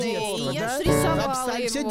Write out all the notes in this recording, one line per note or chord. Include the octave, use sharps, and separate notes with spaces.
A#1 D3 C#5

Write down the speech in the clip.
всё детство, и я да? срисовала Абсолютно всё его.